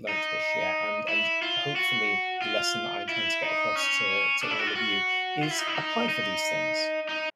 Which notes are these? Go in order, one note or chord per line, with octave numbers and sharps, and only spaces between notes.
D#4
E4
F4
F#4
F4
E4
D#4
C#4
D4
E4
F#4
F4
F#4
F4
E4
D#4
E4
D#4
D#4
D#4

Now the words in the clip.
learned this year, and and hopefully the lesson that I'm trying to get across to to all of you, is apply for these things.